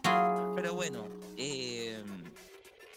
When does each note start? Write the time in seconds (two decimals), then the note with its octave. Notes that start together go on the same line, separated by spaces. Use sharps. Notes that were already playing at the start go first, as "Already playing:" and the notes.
0.04 F#3 E4 F4 G#4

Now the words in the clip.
Pero bueno, eh,